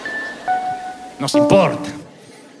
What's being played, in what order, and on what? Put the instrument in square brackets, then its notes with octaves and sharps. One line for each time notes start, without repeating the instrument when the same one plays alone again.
[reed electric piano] A6
F#5
D4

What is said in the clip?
nos importa.